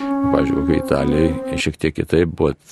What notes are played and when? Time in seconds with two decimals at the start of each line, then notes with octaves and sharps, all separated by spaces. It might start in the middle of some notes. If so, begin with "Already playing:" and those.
Already playing: C#4
0.48 C#4
0.69 C4
0.90 B3
1.10 C4
1.31 C4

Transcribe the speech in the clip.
pavyzdžiui, kokio Italijai šiek tiek kitaip buvo